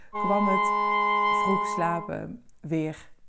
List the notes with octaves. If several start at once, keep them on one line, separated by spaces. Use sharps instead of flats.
G#3 B5 C6